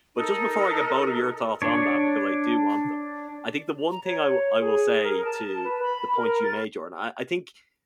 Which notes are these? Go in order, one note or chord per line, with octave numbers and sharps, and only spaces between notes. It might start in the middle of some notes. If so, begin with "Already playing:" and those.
D#4 A4 A#4
D4 C#5
A#5
C#5
G#4
A#4
A5
B4
B5
A#4
A6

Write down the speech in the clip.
But just before I get both of your thoughts on that, because I do want them, I think the one thing I, w- I will say to the point you made, Jordan, I, I think